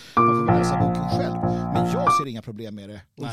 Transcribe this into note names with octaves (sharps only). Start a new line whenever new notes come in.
A#2 D6
A#1
A#1
A#1
A#1
A#1
D6